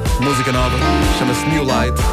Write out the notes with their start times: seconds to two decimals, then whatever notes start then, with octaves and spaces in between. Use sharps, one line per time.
0.23 A3 G4 D#6
0.81 G3 D4 D#4 F4
1.68 A3 C#5 A#5